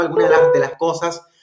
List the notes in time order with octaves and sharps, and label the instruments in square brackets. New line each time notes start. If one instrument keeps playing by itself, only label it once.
[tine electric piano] A4
C5
A#4
B4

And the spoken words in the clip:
algunas de las, de las cosas